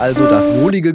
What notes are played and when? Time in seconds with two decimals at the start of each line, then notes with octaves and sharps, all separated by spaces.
0.16 D4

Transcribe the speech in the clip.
also das wohlige